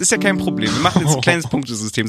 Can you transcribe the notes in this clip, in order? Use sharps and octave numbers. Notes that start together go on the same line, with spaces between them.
D3 F#3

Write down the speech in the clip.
Ist ja kein Problem. Wir machen jetzt ein kleines Punktesystem.